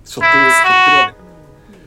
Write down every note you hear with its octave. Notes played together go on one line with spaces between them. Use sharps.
E4
F#4